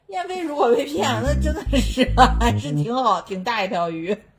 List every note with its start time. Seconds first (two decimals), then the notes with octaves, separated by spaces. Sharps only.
0.97 A2
1.26 C2
1.66 G#1
2.07 G#1
2.28 A1
2.49 G#2
2.64 D3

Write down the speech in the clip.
燕飞如果被骗，那真的是还是挺好，挺大一条鱼。